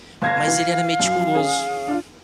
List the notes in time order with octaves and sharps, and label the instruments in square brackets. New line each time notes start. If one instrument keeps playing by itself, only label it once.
[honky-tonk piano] G1 G#6 A#6 [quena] F5
[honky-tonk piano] E3
F#2 F#3
C#4 G#4
D4 F4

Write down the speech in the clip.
mas ele era meticuloso.